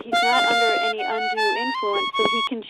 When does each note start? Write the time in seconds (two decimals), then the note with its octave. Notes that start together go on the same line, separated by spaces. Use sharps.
0.12 F5
0.23 F#5
0.33 F5
0.98 F#5
1.11 F5
1.18 F#5
1.36 A5
1.56 A#5
1.75 C6
1.94 C#6
2.13 C#6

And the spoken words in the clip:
he's not under any undue influence, so he can